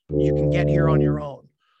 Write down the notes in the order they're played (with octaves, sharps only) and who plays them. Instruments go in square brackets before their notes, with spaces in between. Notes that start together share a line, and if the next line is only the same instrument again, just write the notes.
[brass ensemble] D2